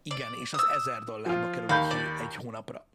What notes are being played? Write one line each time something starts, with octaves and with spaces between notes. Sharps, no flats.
D5
D#6 E6
F3 F4
D#2 F5 B5 G6
D5